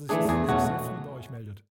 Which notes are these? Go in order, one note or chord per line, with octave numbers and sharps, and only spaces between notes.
E3 A3 D4 G#4
E2 G#4
B2 A3 C#4 F#4